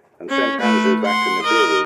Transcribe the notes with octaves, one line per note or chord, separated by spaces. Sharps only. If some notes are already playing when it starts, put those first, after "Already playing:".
C#4
A3 B4
F#5 C6
A#4 D#5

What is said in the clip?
and sent Anzu back to Nibiru